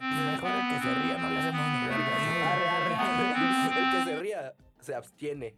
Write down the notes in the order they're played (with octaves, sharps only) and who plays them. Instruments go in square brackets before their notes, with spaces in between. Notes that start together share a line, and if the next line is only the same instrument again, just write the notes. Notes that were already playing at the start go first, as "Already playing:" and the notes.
Already playing: [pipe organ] C4
B3
C4
C4
B3
A3
B3
C4
C4